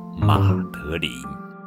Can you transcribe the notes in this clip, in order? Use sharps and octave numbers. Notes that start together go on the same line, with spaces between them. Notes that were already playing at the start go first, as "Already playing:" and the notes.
G#2
G2
F#2